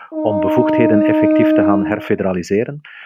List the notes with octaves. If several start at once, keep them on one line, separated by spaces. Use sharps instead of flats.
D#4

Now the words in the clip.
om bevoegdheden effectief te gaan herfederaliseren.